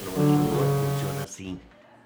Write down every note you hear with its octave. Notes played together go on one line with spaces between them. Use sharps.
D3 F#3
C#3